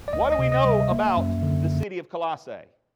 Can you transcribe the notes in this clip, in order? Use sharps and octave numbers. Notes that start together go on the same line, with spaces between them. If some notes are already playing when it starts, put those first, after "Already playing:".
D5
D2 D#5
D#5
C3
D#5
G3
E5
A#3
F#2
D3